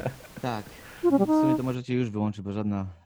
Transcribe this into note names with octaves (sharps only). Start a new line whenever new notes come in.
F4
C#4
G3
D#4